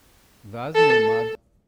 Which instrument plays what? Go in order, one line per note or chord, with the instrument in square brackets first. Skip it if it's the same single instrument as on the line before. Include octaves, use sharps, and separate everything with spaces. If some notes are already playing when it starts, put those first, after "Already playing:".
[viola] A4